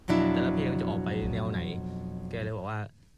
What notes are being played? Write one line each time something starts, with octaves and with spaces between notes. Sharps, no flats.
F2 B2 F#3 D4 E4